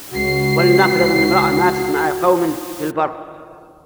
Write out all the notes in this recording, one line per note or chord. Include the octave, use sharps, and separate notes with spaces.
C#2 C#3 F#4 C7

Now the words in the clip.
ولنفرض أن امرأة ماتت مع قوم في البر